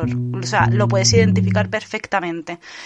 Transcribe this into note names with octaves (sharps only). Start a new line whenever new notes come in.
B2
A#2
G#2 F#3